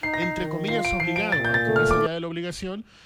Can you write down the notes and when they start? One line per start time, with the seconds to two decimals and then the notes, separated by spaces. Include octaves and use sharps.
0.03 D#4 C7
0.14 A#6
0.22 C7
0.37 D#3
0.68 F4 C7
0.85 D7
1.00 F3 C7
1.16 D7
1.32 A#2 A6
1.45 G6
1.54 A6
1.65 A3
1.76 F6
1.91 D6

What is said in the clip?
entre comillas, obligado, aunque más allá de la obligación,